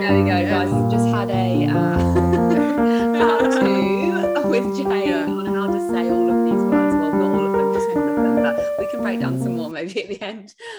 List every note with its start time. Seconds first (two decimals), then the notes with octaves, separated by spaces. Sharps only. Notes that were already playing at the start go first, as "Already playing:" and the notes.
Already playing: G3
0.09 G2
0.30 G2
0.50 G3
0.71 A#2
0.92 A#3
1.13 A#3
1.33 A#2
1.54 D3
1.75 F3
1.96 F2
2.16 F3
2.37 A#3
2.57 D4
2.78 A#3
2.99 A#3
3.20 A#4
3.40 C4
3.61 G3
3.82 G3
4.02 F4
4.23 D5
4.44 G3
4.65 G3
4.85 G4
5.05 D4
5.27 G3
5.47 G3
5.68 F4
5.89 A#3
6.09 F4
6.30 A#3
6.51 G3
6.72 D4
6.92 D4
7.13 G3
7.34 G3
7.54 A#4
7.75 A#4
7.96 D4
8.17 A#3
8.37 D5
8.58 D5
8.79 D5
8.99 A#3
9.20 C3
9.40 A#3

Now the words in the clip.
There we go, Yes. guys. We've just had a uh, how to with Jade Yeah. on how to say all of these words. Well, not all of them, just one of them, but we can break down some more maybe at the end.